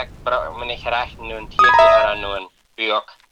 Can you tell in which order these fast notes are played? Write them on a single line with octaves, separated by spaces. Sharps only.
D#6 G#6 B5 A#5 E5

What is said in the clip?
Ik gebruik me niet recht nu een tiertje er nu een buik.